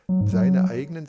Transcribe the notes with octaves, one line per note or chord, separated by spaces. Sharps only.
F#3
G#2
F#3